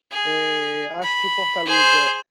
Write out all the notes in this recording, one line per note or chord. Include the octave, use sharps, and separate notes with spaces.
G#4
B5
G#4 C5